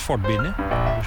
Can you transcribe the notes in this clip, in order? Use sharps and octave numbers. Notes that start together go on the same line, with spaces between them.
C5
F6
G2
A#1
E5